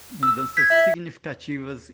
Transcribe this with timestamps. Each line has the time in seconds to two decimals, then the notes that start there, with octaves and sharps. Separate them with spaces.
0.23 E6
0.57 G6 G#6 B6
0.70 E5